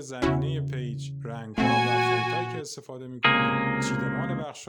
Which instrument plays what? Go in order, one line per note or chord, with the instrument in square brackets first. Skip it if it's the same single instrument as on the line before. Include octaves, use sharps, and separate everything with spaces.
[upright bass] E2 C#3 [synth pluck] C#4 E4 F#4
[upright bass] A#2 E3 [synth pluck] A3 C4 [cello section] F#4 [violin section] G#5
[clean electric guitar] C#2 C3 A#3 G#4